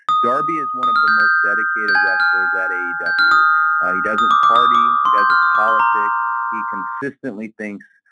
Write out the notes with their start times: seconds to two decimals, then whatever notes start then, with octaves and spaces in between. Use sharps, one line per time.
0.09 D#6
0.83 D#6
0.96 F6
1.08 G6
1.20 G6
1.88 G6
1.95 G#5 G#6
2.07 G6
2.20 F6
3.06 G6
3.19 F6
3.31 D#6
4.18 D#6
4.31 D6
4.43 D6
4.56 D#6
4.75 D6
5.05 C6
5.18 G6
5.30 F6
5.42 D#6
5.55 D6
5.68 C6
5.80 A#5
5.92 A#5